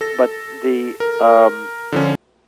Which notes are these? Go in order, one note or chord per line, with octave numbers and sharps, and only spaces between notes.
A4 A#6
A#4
D3 F3 C#4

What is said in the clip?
but the um,